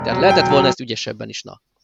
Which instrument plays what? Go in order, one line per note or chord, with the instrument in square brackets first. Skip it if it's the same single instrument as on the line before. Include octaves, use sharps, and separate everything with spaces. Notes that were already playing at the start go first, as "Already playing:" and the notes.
Already playing: [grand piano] E1
F#3
E1 G5
F#3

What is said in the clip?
Tehát lehetett volna ezt ügyesebben is, na.